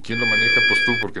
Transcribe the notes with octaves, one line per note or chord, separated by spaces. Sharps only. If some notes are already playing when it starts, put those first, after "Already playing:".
G#6 D7